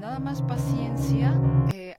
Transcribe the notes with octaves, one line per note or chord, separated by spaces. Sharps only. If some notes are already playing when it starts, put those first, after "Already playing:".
Already playing: D#3
C#2
C3
C#2
D#3 G#4
C#2
C3 F#4
C#2